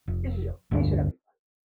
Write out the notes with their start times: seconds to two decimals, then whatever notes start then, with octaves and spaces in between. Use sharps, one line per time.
0.08 F1
0.71 F1 D2 G2 D3